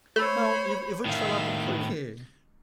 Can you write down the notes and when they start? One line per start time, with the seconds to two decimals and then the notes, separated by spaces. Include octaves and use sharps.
0.16 A3 C5 C#5 B5
1.06 A2 D#3 E5 F5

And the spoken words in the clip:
Não, eu, eu vou te falar porque. Por quê?